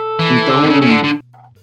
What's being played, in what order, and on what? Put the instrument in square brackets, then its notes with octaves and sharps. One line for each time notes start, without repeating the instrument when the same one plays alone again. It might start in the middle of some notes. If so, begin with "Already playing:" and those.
Already playing: [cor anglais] A4
[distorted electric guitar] E3
D3
C3
C#3
C#3
D3
D3